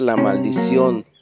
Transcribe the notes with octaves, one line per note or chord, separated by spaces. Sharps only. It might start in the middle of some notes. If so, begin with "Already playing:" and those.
C3 C#4
F#3 A#3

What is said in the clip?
la maldición